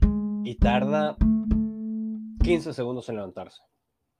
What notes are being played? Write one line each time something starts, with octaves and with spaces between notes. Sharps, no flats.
G#3
G#3
A3
A3
A#3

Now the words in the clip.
y tarda 15 segundos en levantarse,